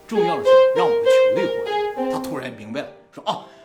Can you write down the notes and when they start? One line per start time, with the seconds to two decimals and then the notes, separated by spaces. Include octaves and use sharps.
0.15 G#4
0.46 C5
0.76 A#4
1.06 C5
1.37 A#4
1.66 G#4
1.97 C4